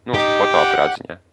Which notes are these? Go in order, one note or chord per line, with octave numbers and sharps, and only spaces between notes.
D#4 G4
F#5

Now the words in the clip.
Nu, fotoaparāta ziņā.